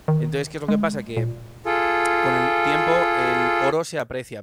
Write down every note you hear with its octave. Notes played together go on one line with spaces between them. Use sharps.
D#3
G#3
A#2
F4 G#4 A4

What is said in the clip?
Entonces, ¿qué es lo que pasa? Que con el tiempo el oro se aprecia.